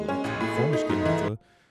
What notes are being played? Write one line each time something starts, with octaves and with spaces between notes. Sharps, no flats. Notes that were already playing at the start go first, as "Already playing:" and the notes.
Already playing: G#3
C#4
A1
A2
A3
D#4
G#2
E3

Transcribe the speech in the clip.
und, und vor mir stehen hatte,